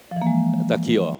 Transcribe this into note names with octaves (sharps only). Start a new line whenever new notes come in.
F3
E3
A#3
G#3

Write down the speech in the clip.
Está aqui, ó.